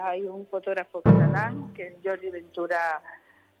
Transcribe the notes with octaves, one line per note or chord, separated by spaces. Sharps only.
A#2 D3 D#3 F3 G3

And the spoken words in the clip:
Hay un fotógrafo catalán, que es Jordi Ventura